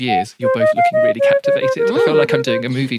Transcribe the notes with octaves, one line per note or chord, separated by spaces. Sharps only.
F#5
C5
D#5
F5
D#5
C#5
C#5
C5
A#4
A#4
A#4
A#4
C5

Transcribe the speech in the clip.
years, you're both looking really captivated. I feel like I'm doing a movie